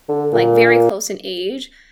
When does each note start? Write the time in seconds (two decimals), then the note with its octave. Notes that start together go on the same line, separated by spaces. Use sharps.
0.09 D3
0.32 A#2